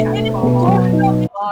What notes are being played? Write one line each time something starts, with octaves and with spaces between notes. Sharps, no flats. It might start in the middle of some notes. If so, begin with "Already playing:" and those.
Already playing: B2 A3 D4
A3
B2
F#3
D#4